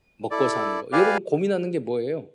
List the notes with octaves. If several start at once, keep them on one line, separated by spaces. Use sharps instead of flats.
E4 A4 D5
G4 B4 D5 F5 G#5